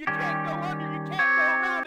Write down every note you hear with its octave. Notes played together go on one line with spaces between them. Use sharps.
D#3 G3 C#4 G4
C4 G4 C#5